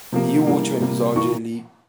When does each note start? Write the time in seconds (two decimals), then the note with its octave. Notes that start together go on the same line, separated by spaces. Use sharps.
0.12 C3 F3 A#3
0.47 E3 G3 A#3
0.80 C3 G3 A#3
1.16 E3 A#3 C#6